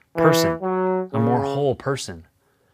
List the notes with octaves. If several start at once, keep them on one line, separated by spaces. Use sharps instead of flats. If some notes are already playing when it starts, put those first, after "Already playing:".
E3
F#3
C#3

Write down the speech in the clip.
person, a more whole person.